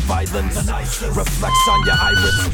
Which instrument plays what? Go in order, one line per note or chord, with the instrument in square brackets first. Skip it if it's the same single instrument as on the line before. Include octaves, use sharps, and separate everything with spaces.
[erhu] C6
F#6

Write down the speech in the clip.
violence? Reflects on your iris.